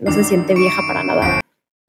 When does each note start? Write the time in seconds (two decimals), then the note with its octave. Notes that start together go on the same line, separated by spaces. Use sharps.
0.06 F#2 D#3 D4 D6 C7
0.56 C#6 C#7 D7
1.22 G1 F3 C7 D7